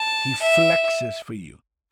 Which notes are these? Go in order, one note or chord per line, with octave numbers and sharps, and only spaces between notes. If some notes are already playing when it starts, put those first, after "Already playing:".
Already playing: A5
E5